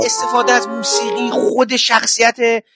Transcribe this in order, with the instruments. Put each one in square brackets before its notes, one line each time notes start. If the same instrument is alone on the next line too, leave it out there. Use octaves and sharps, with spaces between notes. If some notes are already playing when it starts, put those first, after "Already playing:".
Already playing: [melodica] A4
F4
[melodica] C#4 [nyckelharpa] G4
[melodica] C#4
[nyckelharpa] G#4 [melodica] A#4
[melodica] F#4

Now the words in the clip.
استفاده از موسیقی خود شخصیت